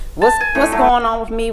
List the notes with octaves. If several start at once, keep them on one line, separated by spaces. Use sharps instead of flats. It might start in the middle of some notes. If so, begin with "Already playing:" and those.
A5
G#5
A2
F#3 A3